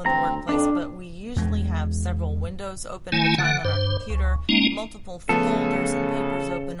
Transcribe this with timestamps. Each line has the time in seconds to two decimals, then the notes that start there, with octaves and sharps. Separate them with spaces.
0.05 D2 C4 A#5
0.49 F2 D4
1.36 E2 G#3
3.12 D#3 A3 E4 G#5
3.38 D3 F#5
3.65 G2 C5
4.10 C#2
4.49 G#3 A#3 C#4 D#4
5.29 C#3 F3 A3 B3 A4